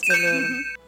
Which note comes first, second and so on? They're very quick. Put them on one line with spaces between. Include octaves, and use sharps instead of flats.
E7 D#7 G6 C#7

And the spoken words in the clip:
hatırlıyorum. Hı hı.